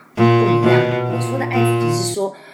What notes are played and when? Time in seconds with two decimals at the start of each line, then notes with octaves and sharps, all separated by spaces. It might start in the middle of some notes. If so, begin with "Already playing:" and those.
0.17 A#2
0.62 B2
1.07 A#2
1.53 A#2